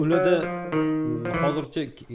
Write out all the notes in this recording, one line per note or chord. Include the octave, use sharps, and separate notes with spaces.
F#3
F3
D#3
F3
E3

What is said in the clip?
ularda hozircha